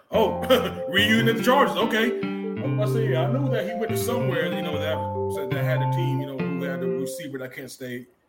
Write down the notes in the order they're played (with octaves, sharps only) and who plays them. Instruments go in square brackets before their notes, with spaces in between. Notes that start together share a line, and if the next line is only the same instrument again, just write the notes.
[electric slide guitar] F2 [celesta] C5
[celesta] G5
A4
C5
[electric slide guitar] G2 [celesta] D4
[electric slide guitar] A2
[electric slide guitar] C3 [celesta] F4
[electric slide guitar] D3
[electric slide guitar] G3 [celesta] F4
[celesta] D5
[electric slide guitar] A3 [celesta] D4
[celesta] G4
[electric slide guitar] G3 [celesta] D4
[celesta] A4
[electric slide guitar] A2
[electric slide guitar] C3 [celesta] D4
[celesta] G4
F4
D5
C5
F5
[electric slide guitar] A2 [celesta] G4
[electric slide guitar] G2
[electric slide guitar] A2 [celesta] C5
[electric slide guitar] C3
[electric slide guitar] D3 [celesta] C5
[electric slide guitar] F3
[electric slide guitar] G3 [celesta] G5
[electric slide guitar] F3
[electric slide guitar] G2 [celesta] C5
[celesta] A5
G4
D5
[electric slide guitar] D3
[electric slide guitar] C3 [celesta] C5
[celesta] A5
F4
D5
[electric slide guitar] F3 [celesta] A4
[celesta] C5
G4
C5